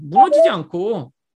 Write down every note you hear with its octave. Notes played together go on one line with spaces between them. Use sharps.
G5
D5
E5